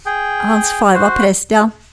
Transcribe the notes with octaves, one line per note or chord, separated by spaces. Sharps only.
G#4 G5
F#4 C5